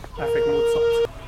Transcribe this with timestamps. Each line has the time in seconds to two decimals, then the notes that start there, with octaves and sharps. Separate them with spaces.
0.19 A#4